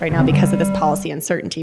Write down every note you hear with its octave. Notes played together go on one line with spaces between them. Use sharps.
D3
C4
D3
G3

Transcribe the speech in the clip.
right now because of this policy uncertainty.